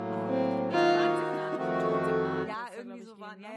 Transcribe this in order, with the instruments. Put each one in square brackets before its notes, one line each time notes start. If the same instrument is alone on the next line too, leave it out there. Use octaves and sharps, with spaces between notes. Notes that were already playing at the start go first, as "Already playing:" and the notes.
Already playing: [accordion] A2 F#3 A#3
[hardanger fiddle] C4
[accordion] D#3 A#3 D#4 F#4 [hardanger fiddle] F4
[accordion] F2 D#3 A3 C4 F#4